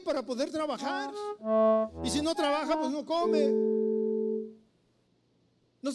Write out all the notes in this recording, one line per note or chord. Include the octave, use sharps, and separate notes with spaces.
C#4
G#4
A3
E2
G#5
D#4
A3 G4 A4